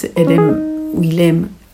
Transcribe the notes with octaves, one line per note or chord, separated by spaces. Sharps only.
B4
C#4
G#4
D#4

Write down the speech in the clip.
elle aime ou il aime